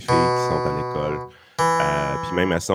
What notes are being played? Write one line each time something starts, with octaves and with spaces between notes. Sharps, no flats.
B2
E3